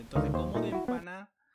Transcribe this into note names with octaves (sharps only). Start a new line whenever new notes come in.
C#2 D3 D#3 D#4 D#5 F5
D#2 C5
A#2 A3 D#4
E4 F#4
B3